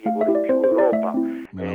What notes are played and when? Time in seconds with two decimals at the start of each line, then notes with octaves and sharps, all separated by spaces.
0.06 A3 F5
0.21 E5
0.28 E4 G4
0.35 D5
0.49 C4 C5
0.64 C5
0.71 E4 A4
0.79 D5
0.92 A3 E5
1.14 C4 E4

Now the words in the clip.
che vuole più Europa. Meno